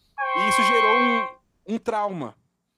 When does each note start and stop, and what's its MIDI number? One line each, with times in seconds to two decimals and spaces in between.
0.20 1.30 72
0.20 1.30 79
0.20 1.30 84
0.20 1.30 85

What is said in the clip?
E isso gerou um, um trauma.